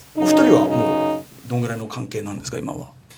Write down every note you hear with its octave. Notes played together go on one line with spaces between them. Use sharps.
F#2 C#3 D#4
D#4